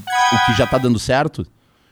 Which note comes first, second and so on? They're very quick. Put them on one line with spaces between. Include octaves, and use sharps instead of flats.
F#5 G#6 B5 D#6 G5